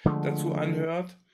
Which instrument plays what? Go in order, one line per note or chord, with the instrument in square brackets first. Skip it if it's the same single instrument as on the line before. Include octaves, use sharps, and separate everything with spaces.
[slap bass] D3 F3 G#3 A3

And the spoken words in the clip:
dazu anhört.